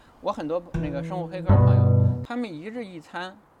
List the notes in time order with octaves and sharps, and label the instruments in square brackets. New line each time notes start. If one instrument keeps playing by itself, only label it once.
[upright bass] E3
[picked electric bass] G2 B2